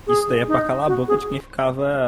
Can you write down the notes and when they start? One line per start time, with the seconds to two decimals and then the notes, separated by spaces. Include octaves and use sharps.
0.07 G#4
0.48 D#4
0.88 F#4
1.08 G#4